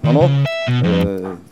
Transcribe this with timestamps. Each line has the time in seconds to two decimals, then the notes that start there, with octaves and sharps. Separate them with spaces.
0.04 D#3
0.21 C#3
0.46 E5
0.68 B2
0.84 F2